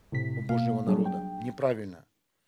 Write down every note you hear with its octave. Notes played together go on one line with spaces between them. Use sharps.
A2 C3 B6
B2 A#3 F5
F#3 G3 D4 G#4
G5